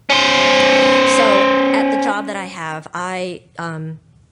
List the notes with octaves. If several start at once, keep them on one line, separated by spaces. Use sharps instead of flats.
C#4 C5